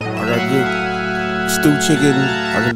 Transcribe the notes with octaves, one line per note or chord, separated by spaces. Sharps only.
A2 F#3 D#5
E5
F5
F#5
G#5
A5
A#5
A5
E5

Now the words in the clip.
I got good stew chicken. I can